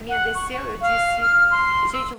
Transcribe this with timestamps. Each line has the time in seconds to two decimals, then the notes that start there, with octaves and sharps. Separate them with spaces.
0.08 F#5
0.34 C#6
0.81 F5
1.21 F6
1.51 C6
1.92 E6